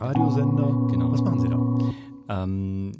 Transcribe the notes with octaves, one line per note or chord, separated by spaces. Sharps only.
A#2 B3 C#4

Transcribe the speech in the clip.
Radiosender. Genau. Was machen Sie da? Ähm,